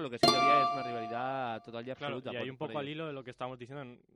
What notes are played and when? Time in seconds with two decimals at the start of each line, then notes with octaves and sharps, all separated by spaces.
0.23 F5 D6